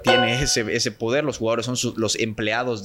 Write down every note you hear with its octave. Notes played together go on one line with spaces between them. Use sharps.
C5 F#5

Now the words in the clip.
tiene ese, ese poder, los jugadores son su- los empleados